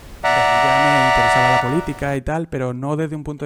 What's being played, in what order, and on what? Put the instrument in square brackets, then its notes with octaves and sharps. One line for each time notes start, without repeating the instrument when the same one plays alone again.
[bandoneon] D5 E5 F#5 A#5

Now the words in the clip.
Hombre, a mí ya me interesaba la política y tal, pero no desde un punto